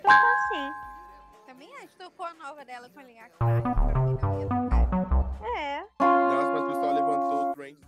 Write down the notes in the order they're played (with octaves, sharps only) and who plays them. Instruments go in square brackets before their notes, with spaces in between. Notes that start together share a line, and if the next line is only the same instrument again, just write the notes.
[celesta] G#5 C6 G6 G#6
[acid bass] A#2
B3
D1
C3
G2
B3
A#1
F#3
C2
[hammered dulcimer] C#4 F4 C6